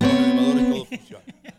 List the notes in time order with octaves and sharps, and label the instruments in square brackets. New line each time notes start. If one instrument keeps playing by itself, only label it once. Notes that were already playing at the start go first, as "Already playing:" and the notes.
[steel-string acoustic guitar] B3 C4 C#5